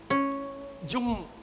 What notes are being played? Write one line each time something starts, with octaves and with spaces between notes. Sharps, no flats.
C#4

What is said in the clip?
de um